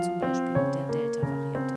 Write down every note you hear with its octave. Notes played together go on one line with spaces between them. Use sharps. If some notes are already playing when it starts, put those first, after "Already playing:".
Already playing: F3 F#3 F5
C4
C#3 C#5
A#3
C#3 A#4
C4